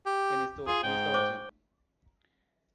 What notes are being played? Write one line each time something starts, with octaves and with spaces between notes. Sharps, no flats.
G4
F4 G#4
G#2 G5
C5 C#6 D6